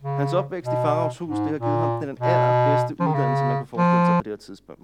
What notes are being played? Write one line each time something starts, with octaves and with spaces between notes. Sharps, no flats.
C#3
B2
G#2
A#2
B2
F3
D#3
C#3
F3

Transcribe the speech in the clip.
Hans opvækst i Faraos hus, det har givet ham den allerbedste uddannelse, man kunne forestille sig på det her tidspunkt.